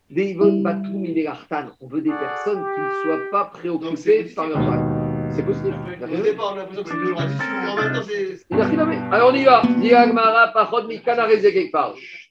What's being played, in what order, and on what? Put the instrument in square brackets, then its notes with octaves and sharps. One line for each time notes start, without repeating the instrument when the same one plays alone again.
[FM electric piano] G3 E4
[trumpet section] F#4 G#4 A4 D5 F#5
G4
[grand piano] D#2 G#2 B2 D#4
[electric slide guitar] D4
C#3
C4 C#4 A4 A#4
C3 D4 D#4 F4
[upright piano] G2 B2
[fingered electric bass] A#3 B3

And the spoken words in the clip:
des Batou Minélartan. On veut des personnes qui ne soient pas préoccupées par leur travail. C'est a Au rien. départ, on a l'impression que c'est toujours positif. Et en même temps, c'est. Il a rien à mettre. Alors on y va. Diagmara, Pachod, Mikana, Rezek, Ekpar.